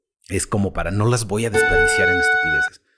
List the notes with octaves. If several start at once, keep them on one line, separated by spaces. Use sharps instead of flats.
A4 F#5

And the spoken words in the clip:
es como para no las voy a desperdiciar en estupideces.